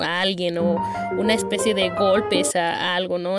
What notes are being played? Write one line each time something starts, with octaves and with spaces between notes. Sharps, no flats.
G2
A#5
F5
F#3
A#4
G3
C5
E5
D#6
G#4
D4